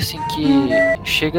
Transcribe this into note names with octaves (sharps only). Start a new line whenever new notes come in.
A#5
C#4
E5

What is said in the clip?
assim que chega